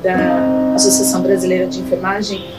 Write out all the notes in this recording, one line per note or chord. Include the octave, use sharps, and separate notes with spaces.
C4 D#4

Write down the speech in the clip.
da Associação Brasileira de Enfermagem,